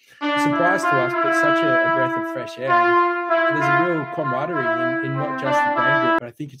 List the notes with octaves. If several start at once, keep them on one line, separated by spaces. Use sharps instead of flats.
D4
E4
F4
E4
F4
E4
F4
F4
E4
C4
D4
E4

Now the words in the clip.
a surprise to us, but such a, a breath of fresh air. And there's a real camaraderie in in not just the playing group, but I think it's